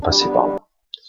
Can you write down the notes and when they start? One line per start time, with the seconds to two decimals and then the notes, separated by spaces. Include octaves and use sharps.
0.02 D4
0.12 G3
0.21 B3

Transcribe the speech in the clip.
passer par là.